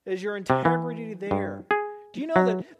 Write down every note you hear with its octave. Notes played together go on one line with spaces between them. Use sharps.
C3
E3
G2
G#4
F#3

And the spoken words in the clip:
Is your integrity there? Do you know that,